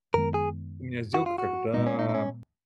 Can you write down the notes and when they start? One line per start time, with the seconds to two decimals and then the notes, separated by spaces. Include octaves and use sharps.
0.14 F#2 D#3 G#3 B3 A#4
0.34 G#4
1.14 F#4
1.26 F4
1.38 F#4
1.74 A#2 G#3 B3 D#4
1.86 C#4
1.99 D#4
2.09 D#4
2.14 C#4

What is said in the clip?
у меня сделка, когда